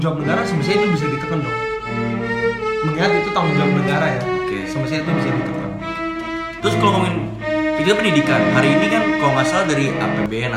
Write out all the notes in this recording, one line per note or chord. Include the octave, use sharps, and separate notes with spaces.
A#2 G3 G4
G#4
A4
A4
A#2 G3 A4
A#4
A4
G#4
D3 F#3 G#4
G4
F#4
D#4
C#3 E3 G3
E4
E4
A2 E3 G#3 F4
D#4
C3 F3 G#3
C#3 E3 G#3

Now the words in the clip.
jawab negara, semestinya itu bisa ditekan dong. Mengingat itu tanggung jawab negara ya, Oke. semestinya itu bisa ditekan. terus kalau ngomongin itu kan pendidikan, hari ini kan kalau nggak salah dari APBN